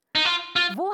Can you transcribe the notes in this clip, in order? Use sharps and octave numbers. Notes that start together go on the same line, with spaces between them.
D#4
F4
F4